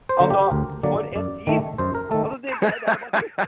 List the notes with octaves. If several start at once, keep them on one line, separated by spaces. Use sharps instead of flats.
C5
D3 F#3 A#3
G4
D2 A#4
D3 F#3 A#3 D5
F#2 D5
D#3 A3
F#2 C5
A#4
D#3 A3 A4